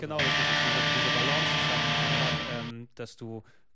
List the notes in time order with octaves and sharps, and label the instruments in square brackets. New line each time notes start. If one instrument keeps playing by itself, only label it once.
[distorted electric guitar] D#2 D3